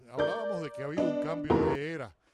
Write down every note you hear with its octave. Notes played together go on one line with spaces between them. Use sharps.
A#4 D5 G6
B3 D4 D#5
F1 D#2 E3 F#4 A#4 A#5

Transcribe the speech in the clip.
Hablábamos de que ha habido un cambio de era